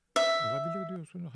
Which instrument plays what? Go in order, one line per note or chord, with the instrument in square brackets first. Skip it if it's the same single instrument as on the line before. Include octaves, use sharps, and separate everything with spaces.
[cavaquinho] E5